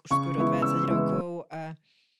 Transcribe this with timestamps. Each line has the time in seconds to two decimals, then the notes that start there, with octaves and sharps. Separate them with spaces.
0.10 C#3 C#6
0.36 E3 G#3 B3 E4
0.62 C#3 E6
0.88 E3 G#3 B3 E4